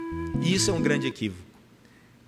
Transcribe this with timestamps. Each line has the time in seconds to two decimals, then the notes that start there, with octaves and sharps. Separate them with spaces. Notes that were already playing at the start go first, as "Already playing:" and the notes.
Already playing: E4
0.12 E2
0.34 C#3 G#3 B3
0.51 D#4
0.56 A2 E4
0.79 G#3 B3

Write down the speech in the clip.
E isso é um grande equívoco.